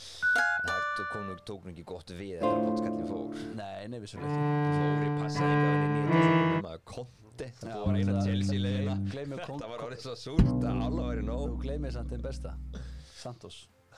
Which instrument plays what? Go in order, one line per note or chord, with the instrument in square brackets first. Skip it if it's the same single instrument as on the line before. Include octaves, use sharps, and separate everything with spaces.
[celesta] F#6
[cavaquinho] F5 G#5
D5
[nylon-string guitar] D2 A2 A3 D4 F4 C5
[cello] D3
D3
D#3 E3
[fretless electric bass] G2
[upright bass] B1 D3